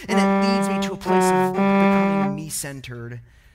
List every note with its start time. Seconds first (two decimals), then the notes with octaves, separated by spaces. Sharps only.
0.11 G3
1.07 F#3
1.55 G3